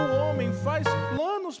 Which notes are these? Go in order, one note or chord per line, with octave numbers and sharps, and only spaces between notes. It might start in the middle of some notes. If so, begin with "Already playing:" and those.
Already playing: D#3 G#4 C5
G#2
F#3
G#2
D#3 A#4 C#5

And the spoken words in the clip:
o homem faz planos